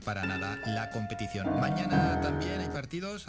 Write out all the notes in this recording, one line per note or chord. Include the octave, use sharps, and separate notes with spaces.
C#3 F6 A6 E7
F5
G1 D3 D#4 F5
E1 F#2 E3 F#5 G6